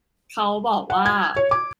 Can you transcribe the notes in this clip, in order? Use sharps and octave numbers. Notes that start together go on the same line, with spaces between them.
F#5
G#6
C#5
D6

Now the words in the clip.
เขาบอกว่า